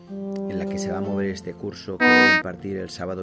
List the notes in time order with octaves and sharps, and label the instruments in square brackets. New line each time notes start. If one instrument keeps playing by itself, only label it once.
[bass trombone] G3
[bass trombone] B3 [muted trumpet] D#4